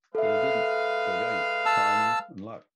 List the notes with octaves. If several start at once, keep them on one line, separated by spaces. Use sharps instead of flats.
G#3 A4 B4 E5 F5
A5 E6